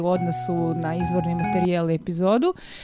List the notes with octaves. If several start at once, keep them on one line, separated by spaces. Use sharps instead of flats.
B2 F#5
B2
E2 G#5
G#5
G#3 F#5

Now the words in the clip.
u odnosu na izvorni materijal i epizodu.